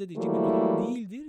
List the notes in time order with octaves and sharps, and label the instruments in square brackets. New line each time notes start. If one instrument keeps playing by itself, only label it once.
[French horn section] E3 F#3 G3 A3 A#3 E4